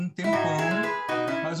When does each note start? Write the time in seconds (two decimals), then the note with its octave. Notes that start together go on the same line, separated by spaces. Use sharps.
0.24 E4
0.33 A2 D#4 F#4
0.58 E4 G#4
0.71 G#3
0.83 G#4 B4
1.08 B2 D#4 F#4
1.27 C#4 E4